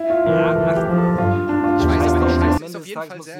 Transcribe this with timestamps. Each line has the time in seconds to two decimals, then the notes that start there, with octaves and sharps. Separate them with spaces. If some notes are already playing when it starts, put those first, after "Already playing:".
Already playing: E4
0.10 F4
0.26 E3 A#4
0.41 A#4
0.56 E3 A4
0.76 G4
0.87 F3
0.98 A4
1.18 G2 F4
1.49 D4
1.64 F4
1.80 E2 G4
2.00 F4
2.21 C4
2.42 D4